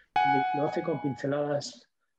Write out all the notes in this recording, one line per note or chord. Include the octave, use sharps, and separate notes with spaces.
F#5 G#5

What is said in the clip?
Y lo hace con pinceladas